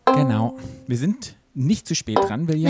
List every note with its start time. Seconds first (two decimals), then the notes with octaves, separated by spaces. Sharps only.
0.07 C4
2.16 G3